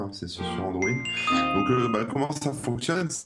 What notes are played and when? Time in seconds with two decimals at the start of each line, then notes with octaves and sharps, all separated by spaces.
0.36 F2 F3 A#3 G4
0.82 A#1 A#2 F3 C7
1.05 F7
1.17 D#7
1.27 D#2 D#3 C4 F4 D#6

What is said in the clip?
Hein, c'est sur Android. Donc bah, comment ça fonctionne?